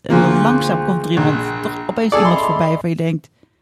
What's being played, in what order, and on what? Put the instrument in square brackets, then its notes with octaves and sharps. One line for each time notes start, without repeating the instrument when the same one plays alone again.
[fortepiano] D2 F3 A#3 [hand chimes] G#4 C6 G6
[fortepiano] A#1
G#4 A4 D5
[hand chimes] D#5 E5 B5 [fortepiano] C6